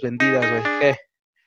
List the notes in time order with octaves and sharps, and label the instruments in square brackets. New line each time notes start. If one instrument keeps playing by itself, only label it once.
[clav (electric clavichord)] D#4 [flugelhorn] G#4
[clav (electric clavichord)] D#4
D4